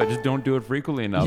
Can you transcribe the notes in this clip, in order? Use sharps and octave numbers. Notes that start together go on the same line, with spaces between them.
A4